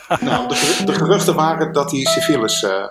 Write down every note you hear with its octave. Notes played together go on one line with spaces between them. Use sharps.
B3
G3
E3
E5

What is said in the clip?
nou, de, de, geruchten waren dat hij syfilis